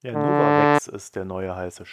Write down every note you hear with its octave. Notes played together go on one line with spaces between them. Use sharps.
D3